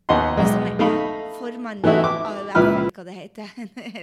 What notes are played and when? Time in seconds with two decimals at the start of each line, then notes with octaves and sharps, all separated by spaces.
0.09 D#2 B3 D#5 F#5 C6
0.37 B1 G#3
0.79 A3 D#4 F5 B5
1.84 E3 A3 D#4 E4 F#4
2.04 D6
2.55 C#2 A#2 E4 B4 B5 F6